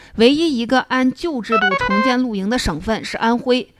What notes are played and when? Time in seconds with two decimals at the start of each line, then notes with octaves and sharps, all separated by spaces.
1.52 E5
1.62 F#5
1.71 C#5
1.81 B4
1.90 C5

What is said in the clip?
唯一一个按旧制度重建露营的省份是安徽。